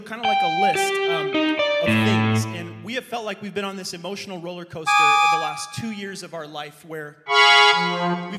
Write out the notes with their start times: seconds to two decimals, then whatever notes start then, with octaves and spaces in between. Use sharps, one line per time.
0.25 G5
0.75 G4
1.34 D#4
1.59 D5
1.88 A2
4.87 G#5 D6 D#6
7.29 G#4 F5 B5 C#6
7.75 F3